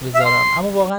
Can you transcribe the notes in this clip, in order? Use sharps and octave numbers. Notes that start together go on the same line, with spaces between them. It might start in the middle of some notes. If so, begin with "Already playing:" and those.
E5
F5
C6